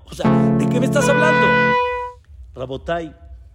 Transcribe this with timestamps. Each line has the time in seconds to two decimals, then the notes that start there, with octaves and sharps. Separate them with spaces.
0.24 C#3 F3 A3
1.02 B4 B5